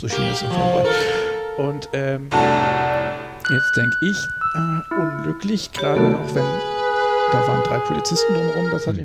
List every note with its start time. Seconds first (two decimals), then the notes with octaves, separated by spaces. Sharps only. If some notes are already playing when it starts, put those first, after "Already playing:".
0.10 A#3 G4
0.50 F3
0.84 A4 A#4
2.31 F1 C2 A2 D4 F#4 A5
3.45 F#6
4.41 E6
4.91 E4
5.76 G4 C#5 B5
5.95 C2 D3 F#3 A3 B3 A4
6.35 G#4 B4
8.14 A#4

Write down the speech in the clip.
so schien es im Vollbereich. Und ähm, jetzt denke ich, äh, unglücklich, gerade auch wenn da waren drei Polizisten drumherum, das hatte hm.